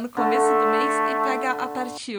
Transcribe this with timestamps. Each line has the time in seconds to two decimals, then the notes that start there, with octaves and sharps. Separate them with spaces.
0.17 D3 A3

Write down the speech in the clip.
no começo do mês e pega a parte